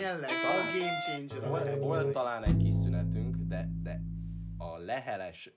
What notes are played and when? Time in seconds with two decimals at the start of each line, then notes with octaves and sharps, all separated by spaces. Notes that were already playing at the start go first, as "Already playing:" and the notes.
0.28 E4
0.82 F5
1.30 A2
1.44 C#3
1.94 G#2
2.46 G#1 E3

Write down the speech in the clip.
Tényleg, Talán- a game changer a Volt, lehel volt talán egy kis szünetünk, de, de a leheles...